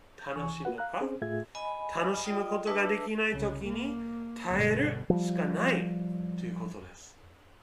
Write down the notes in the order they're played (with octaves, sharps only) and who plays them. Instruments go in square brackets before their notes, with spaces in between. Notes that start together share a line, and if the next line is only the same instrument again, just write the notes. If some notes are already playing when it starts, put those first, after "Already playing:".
[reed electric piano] G6
C2 E3 G#5 C#6
A#3 F4 F#4 B4 F#5
F5 A#5 F#6
C4 C#4 G#4 C5
A2 A3 F4 G#4 E5 G#6
[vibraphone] D#5 G#5 B5
F4 D5 D#5 G5 D#6
D4 B4 E5 A5 E6
[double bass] C2 C#3
A#3
G1 B2
[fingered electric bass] F3 G3